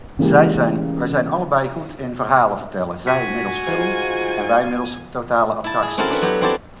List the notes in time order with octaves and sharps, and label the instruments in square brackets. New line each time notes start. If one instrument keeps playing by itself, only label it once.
[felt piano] C#3 E3 G#3 A#3 G4
[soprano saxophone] F#4 [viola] G#5 [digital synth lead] B6
[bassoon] G#2 [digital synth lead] F4
[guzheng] E4 A5
G#4
C4 C#4 E4 F#4 A4 A#4
D4 B4
F#3 B3 F#4 G4
C4 E4 F#4 G4 A4 D5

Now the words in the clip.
zij zijn, wij zijn allebei goed in verhalen vertellen. Zij middels film en wij middels totale attracties.